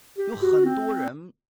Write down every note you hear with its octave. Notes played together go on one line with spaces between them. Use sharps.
G4
F#4
C4